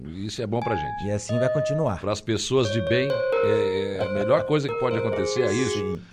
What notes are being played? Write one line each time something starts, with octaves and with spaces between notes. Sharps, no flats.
G#5
D#5
C#5
C#5
C5
A#4
C5
A#4
C5
G#4
F#4
G#4